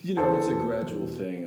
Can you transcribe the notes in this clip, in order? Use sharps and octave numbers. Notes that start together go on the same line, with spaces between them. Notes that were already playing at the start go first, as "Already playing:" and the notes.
E2 A4 C5
E2
B2
B3
E2
B2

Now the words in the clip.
You know, it's a gradual thing.